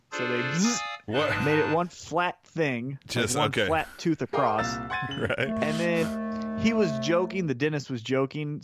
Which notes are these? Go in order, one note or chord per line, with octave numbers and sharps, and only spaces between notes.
D4 F4 G#4 A4 C5 D5
D5 F5 G#5 D#6 E6
G#2 D4 D#4 B4 A5
G#4 A#4 D#5 F5 G5 D6
C2 A#2 F5 E6 A6
F#5 C6 G#6 A6 D#7
C#3 F#7
D#2 A3